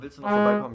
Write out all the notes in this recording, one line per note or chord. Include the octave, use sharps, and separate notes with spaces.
G#3